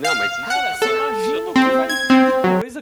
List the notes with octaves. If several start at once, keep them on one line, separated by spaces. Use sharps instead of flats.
F5
F#5
A4
C4
G#6
C4
F#3